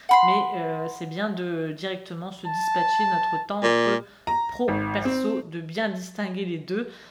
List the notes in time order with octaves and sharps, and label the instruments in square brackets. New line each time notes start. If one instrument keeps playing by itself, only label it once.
[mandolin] F#5 B5 C6
[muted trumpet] A5
[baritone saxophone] A#2
[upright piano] A#5
G#1
C4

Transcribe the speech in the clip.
Mais euh, c'est bien de directement se dispatcher notre temps entre pro, perso, de bien distinguer les deux.